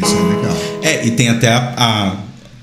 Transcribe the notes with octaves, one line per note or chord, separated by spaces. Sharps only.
E3 G#3